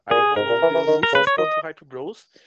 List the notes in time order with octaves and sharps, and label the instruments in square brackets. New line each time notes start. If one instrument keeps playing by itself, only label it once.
[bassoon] A#2 [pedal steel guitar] G#4
[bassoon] G#2 [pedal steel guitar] A#4
[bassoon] A#2
E3
E3
D#3
[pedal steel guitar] A#4
[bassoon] C#3
[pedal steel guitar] B4
C#5
[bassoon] D#3 [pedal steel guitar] D#5